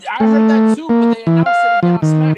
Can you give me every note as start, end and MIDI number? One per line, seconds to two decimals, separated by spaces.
0.20 0.74 57
0.89 1.13 58
1.27 1.43 52
1.46 1.80 77
1.83 1.96 53
2.02 2.33 51